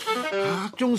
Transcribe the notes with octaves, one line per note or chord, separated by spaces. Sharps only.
A4
B3
D#4
G3